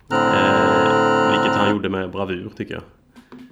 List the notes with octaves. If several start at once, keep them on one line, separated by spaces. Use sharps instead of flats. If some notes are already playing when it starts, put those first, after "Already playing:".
A2 D3 C4 A#5 F6 F#6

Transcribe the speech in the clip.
Eh, vilket han gjorde med bravur tycker jag.